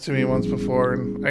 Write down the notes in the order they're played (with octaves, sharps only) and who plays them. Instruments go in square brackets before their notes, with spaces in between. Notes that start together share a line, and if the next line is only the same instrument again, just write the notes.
[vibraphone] G3 B3 C#4 E4 G#4